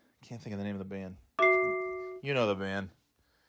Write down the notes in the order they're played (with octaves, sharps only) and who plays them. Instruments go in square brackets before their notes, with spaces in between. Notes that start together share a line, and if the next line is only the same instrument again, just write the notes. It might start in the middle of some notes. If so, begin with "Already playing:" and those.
[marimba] F#4 E5 [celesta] D6 C7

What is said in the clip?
can't think of the name of the band. You know the band.